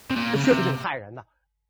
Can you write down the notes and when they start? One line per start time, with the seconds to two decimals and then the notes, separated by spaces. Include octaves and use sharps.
0.11 C3
0.16 A#2
0.36 C#3
0.44 C3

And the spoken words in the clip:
这确实挺害人的。